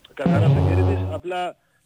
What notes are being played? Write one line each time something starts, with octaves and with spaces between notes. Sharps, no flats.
F3
G#2
C#3
F#2